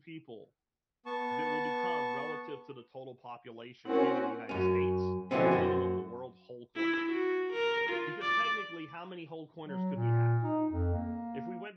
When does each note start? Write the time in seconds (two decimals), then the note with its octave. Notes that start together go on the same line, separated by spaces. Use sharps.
1.06 B3 A5 C#6
3.85 C4 C#4 E4 F#4 A#4
4.49 F#2 C#4
5.31 B2 D3 E3 F3 C4 C#4
5.51 F#2 F#4 C5
6.75 E4
7.09 F#4
7.52 A#4
7.89 F4
8.22 D5
9.65 F#3
9.95 A#2
10.43 D#4
10.70 F2
10.93 A#3